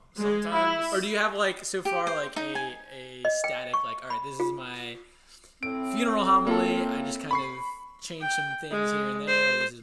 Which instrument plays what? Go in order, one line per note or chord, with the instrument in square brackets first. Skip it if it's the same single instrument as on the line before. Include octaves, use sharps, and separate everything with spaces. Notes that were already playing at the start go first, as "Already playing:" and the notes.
[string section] G#3
E4
[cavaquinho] G4
C5
D#4
G#5
[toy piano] D#5
G5
C#6
B5
F4
[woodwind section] A2 C4 [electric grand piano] D7
[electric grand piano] A#3 F4 A4
B5 C#6 C7
[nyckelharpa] G5
G#3
C5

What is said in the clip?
Sometimes Or do you have like so far like a a static like all right this is my funeral homily I just kind of change some things here and there or this is